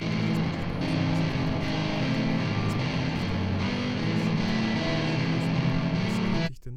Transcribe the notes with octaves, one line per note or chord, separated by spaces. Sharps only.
A2 E3 G#3
F2 C#3 F3
G#2 E3 G3 C4 D#4
F2 C3 D#3 G#3
C3 D#3 G#3 C4 D#4
C3 E3 A3 C4
G#2 D#3 G3 A#3
E2 C3 F3 A#3 D4
F#2 C#3 F3 A3 C#4
G2 D3 G3 B3 D4
A2 E3 G#3
A2 F#3 A3 C#4 E4
D#3 G#3 B3 E4
C3 E3 G#3
E2 C3 F3
A2 F#3 A3
E3 E4